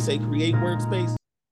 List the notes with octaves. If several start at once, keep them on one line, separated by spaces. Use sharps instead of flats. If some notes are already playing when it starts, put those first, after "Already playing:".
Already playing: A#2 G#3 D#4 A#4
A#2 G#3 D#4 A#4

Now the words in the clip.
say create workspace,